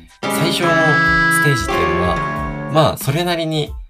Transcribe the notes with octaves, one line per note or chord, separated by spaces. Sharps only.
G3 G#3 C#4
C#3 E3 E4
F3 F4 G4 C#5
D2